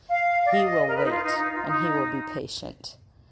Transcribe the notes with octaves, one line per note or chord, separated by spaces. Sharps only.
F5
D5
D#5
A#4
B4
D#4
F4
D#4
D#4
F4
D#4